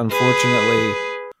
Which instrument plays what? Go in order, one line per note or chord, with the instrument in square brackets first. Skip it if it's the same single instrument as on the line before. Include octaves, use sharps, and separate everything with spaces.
[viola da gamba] G#4 B4